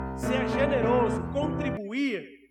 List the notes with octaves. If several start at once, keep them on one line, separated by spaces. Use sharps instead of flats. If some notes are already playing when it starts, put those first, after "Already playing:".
Already playing: C2
B2 A3
C2 D5
B2 A3
E2
C3 E3
D5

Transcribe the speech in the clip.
ser generoso, contribuir